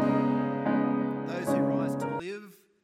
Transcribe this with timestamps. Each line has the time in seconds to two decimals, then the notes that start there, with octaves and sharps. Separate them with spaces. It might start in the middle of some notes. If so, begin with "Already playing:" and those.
Already playing: C#3 G#3 B3 D#4 D#5
0.65 C#3 G#3 B3 D#4
1.47 C#3 G#3 B3 D#4 C#5
2.01 A#4